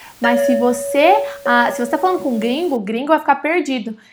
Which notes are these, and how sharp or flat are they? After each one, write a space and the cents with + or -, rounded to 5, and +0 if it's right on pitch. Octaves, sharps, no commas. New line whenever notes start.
C#5 +25
C#5 +20